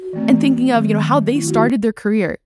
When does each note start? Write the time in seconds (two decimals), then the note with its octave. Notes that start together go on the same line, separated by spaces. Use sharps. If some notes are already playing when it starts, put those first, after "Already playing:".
Already playing: F#4
0.13 E3 A3 C4
0.74 D#3 F#3 B3
1.35 D#3 A3 C4 E4
1.48 F#4